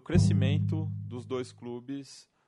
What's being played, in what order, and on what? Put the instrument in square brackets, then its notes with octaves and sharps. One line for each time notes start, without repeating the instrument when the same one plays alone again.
[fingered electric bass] G#2 D#3 F#3 G3